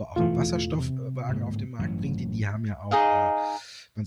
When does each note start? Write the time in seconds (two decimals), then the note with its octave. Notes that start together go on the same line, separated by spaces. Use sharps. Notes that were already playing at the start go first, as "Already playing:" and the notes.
0.16 E1 E2 A2 E3 A3 F4
0.80 C3
1.29 D1 G#2 A#3
1.79 A1 G2 E3 F#3
2.91 D#4 G#4 D#5 F5